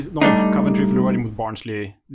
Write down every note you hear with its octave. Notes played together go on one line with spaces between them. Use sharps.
G3 A3 D4 D#4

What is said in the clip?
De, Coventry förlorade mot Barnsley